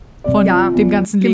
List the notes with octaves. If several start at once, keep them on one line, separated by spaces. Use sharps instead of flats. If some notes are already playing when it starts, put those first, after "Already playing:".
C3 D5
F3
E2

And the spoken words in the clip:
von Ja, dem ganzen Leben?